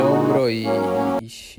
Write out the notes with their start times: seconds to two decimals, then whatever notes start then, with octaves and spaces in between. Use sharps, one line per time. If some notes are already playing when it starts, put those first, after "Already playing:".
Already playing: A#2 G#3 D#4 F#4
0.63 F#3 A#3 C#4